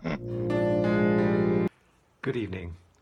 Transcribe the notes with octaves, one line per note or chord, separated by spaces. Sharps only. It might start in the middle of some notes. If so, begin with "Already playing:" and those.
A#1 G#2 F3
D4
G#3
G3